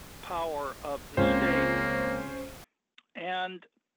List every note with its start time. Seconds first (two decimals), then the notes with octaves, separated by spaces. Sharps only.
1.17 C#2 C#3 A#3 C4 C#4 F4 C5